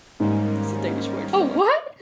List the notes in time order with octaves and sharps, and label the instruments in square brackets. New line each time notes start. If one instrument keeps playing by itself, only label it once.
[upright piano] G#2 [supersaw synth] D#3 G3 A#3 C#4